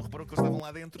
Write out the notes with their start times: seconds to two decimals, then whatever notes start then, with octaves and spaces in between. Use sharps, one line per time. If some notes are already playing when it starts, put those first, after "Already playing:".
Already playing: A2 G3
0.37 C3 E3 G3 A#3 C#4